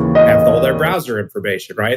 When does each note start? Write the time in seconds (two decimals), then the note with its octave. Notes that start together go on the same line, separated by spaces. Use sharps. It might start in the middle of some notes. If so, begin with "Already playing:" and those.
Already playing: D#2 C#3 E3
0.15 D#5